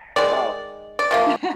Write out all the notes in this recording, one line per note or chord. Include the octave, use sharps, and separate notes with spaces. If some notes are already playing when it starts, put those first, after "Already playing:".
D#3 G#3 D5
D5
C3 F3 A#3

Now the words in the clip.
wow.